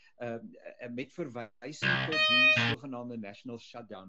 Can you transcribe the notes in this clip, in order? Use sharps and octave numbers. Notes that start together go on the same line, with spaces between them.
C2
D#5
A#2